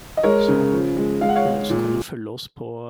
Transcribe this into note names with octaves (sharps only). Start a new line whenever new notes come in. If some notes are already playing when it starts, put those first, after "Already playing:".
D#5
G#3 A#4 C#5
C#3
F3
G#3
G#3 F5
F#5
C#5 F5
G#3
A#2